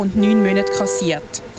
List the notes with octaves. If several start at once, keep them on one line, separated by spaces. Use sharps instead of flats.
G4 B4